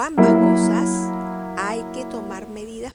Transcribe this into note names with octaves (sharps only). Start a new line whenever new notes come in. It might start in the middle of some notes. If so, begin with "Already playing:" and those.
F#3 A#3 E4